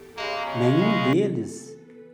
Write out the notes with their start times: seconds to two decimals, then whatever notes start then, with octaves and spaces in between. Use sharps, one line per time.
0.17 C#3 G#3 A#3
0.46 C#4
0.76 C#3 G#3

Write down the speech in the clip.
nenhum deles